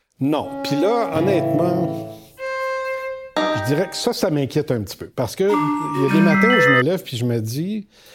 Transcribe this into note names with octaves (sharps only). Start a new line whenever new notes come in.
C#4
A2 C#3 E3
C5
D#4 G4
D4 A#5 D6
F#4
G3 G6 D#7
E6 B6 C7
B4 A6 F#7
D#6 A#6 C7